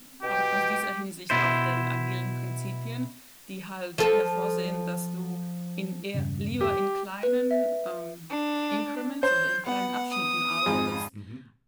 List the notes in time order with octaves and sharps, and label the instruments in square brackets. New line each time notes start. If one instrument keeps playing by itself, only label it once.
[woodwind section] B2 G5 [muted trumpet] G4
[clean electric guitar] B2 E4 C5
[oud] F3 A4
[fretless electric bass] E1 G2 C#3
[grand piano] G4
[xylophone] B4
E5
[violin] D4
[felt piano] C5 C#5 [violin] G6
[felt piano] B3 [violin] F#5
[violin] D#6
[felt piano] G#1 F2 G#3